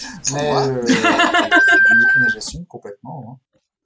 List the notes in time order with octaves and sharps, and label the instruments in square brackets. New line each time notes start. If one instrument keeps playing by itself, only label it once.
[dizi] G6